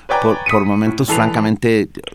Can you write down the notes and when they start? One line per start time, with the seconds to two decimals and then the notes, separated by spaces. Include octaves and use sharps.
0.09 B4 C#5 D5 G5 G#5 A#5
0.46 D#6 B6 C#7 D#7
0.87 A2
1.08 A#1 E3 A4 B4 C7 F7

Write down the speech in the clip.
por, por momentos francamente